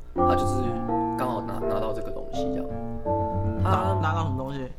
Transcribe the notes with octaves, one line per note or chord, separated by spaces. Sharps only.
F2 D4 F4 C5 G5 D6
G2
A#2
E4 A#4 F5 A5
G4 A#4 E5
C3 A4 D5 F5
A#2
G2 E4 A4 D5 A5
A2
G2
A2
G2
A2
G2 C5 E5 A5 C6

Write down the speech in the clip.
他就是刚好拿拿到这个东西这样。他拿到什么东西？